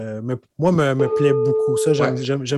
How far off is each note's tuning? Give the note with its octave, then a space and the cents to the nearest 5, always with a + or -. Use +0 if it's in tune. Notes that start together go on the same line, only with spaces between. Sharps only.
A4 -10